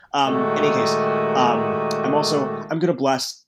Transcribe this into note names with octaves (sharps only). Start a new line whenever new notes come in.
A#2 D#3 G#3 A3 F#4 G4